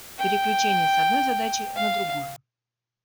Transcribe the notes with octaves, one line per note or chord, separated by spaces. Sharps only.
G5
F5